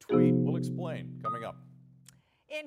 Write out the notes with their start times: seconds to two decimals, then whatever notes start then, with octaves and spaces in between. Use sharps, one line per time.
0.09 C3 F3 B3 D#4 F#4 G#4
1.25 D#6